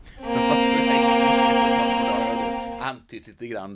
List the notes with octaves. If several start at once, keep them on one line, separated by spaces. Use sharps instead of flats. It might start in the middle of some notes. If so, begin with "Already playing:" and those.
A#3 C4